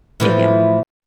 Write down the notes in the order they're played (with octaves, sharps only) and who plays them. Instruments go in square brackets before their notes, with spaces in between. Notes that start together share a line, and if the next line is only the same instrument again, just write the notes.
[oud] A2 E3 F3